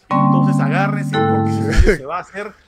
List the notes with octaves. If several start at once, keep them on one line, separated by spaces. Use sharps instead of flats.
D3 G3 A#3 C4 C#4 C#6
G#2 A3 E4 A4 G5 F#6